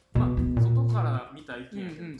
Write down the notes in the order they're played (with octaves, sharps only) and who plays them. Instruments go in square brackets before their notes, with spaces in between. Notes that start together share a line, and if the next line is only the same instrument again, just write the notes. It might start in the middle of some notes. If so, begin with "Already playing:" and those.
[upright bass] E2 [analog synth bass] B2
[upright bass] E2
[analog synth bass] A#2